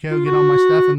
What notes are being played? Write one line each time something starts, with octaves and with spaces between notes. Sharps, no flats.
F4
F#4